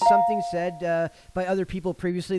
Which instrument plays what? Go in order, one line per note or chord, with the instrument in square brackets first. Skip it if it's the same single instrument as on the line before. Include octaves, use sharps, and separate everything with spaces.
[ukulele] F5 A#5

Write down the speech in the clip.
something said uh, by other people previously.